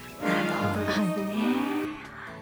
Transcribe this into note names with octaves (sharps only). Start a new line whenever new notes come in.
D#3 G#3 D4 F4 F5
D#4 D#5
G3 B3 D#4 G4